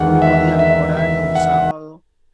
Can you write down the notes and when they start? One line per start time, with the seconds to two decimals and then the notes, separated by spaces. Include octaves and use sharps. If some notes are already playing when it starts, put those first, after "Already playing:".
Already playing: E2 D#3 G#3 D#4 F#5
0.22 E5
0.59 E5
0.97 E5
1.35 F#5